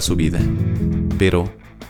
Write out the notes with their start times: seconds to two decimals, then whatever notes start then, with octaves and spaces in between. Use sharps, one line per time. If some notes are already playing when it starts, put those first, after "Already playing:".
0.08 F2
0.38 F#1 C#2 A2 E3
0.55 F#2 A2 E3 F#3
0.80 B1 E2 E3 G#3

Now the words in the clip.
su vida. Pero,